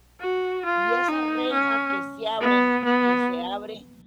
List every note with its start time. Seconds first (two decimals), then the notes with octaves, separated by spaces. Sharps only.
0.20 F#4
0.65 F4
1.08 D#4
1.52 C#4
2.41 B3
2.84 B3